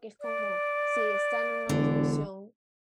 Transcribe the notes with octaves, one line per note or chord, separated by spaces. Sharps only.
D5
E1 D3